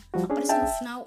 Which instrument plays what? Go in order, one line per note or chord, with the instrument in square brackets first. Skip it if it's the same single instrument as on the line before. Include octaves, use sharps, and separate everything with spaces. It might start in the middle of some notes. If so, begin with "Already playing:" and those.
[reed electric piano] F3 G3 F#4
C#4 D4 G#4
[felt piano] E5 G5 A5